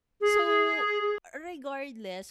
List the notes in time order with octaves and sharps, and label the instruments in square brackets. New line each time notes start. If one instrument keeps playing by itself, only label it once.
[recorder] G#4